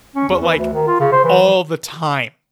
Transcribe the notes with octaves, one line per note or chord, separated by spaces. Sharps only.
C#4
E2
E3
D2
D#3
F4
C#3
C5
E3
F3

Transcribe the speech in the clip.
but like all the time